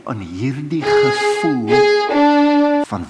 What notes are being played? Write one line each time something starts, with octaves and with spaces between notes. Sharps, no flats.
G#4
G#4
D4